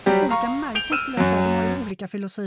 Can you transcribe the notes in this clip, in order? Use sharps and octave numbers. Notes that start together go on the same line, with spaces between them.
F#3 G3 G4
F5 A#5 C#6
G6 D7 F7 G7
E6 F6 D#7 E7
F#2 F#3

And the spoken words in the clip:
olika märken skulle jag säga, de har ju olika